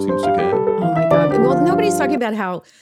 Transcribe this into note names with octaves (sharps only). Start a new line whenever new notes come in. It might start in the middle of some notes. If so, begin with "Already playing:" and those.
Already playing: G2
C5
G3 F5
G4
G3 A4
A4
E3 F5
E5
D2 D5
G4
F3
F4
G2
G3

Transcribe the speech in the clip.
seems to care. Oh my God. Well, nobody's talking about how